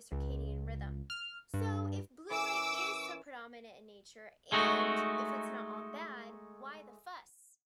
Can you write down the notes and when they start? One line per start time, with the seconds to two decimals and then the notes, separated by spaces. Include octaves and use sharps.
0.12 C#2
1.10 F6
1.54 G2
2.31 E3 C#4 A#4 D6 E6
4.52 G#3 A3 D#4 F#4